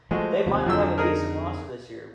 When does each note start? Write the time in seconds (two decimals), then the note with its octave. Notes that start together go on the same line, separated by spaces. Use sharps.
0.11 F3 G#3 A3 F#4
0.46 D#2 C3 F3
0.66 F2 D3 F3 F#3 E6
0.98 D#4 G#4 A#4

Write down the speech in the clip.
They might have a decent roster this year.